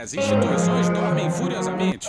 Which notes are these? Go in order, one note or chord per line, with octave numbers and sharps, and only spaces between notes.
G#2 C#4
C4
A#3
F3 G#3
A#3
G#3
C#4
D#3 C4
F3
F3
F#3
A#3
G#3